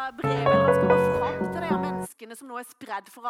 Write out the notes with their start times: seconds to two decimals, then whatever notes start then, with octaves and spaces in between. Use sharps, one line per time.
0.24 C#3 A4
0.46 C#5
0.53 F#2
0.68 B4
0.82 F#3
0.90 B4
1.12 F#1
1.41 F#3
1.70 F#3